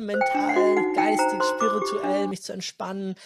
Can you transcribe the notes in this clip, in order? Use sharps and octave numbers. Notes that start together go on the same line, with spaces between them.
C5
G5
D4
F#5
F#4
D#4 F#5
D#4 G5
C5 A#5
C5 C6
C5 D6
G4
D4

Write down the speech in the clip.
mental, geistig, spirituell, mich zu entspannen.